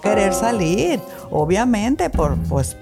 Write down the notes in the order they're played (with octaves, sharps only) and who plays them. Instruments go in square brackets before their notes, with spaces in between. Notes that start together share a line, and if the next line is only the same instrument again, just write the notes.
[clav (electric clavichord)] F#3 C4 F4
[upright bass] E2